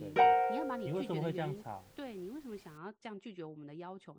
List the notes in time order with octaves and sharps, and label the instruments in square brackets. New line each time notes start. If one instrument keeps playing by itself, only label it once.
[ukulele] A#4 C5 F#5 A#5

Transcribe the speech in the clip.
对对对，你要把你拒绝的原因，你为什么会这样吵？对，你为什么想要这样拒绝我们的要求？